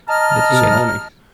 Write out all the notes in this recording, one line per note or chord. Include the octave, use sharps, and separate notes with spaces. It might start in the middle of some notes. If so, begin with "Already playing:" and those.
D#5 A5 A#5 F6